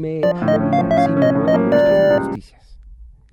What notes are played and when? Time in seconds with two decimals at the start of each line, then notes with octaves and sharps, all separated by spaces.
0.23 F3 D5
0.42 A2
0.48 D#5
0.61 C#4
0.73 F5
0.78 F3
0.91 E5
0.97 C#4 F5
1.17 C#4
1.22 D#5
1.35 A2
1.48 D#5
1.54 A#3
1.72 C#2 D5
1.91 G3
2.10 C#2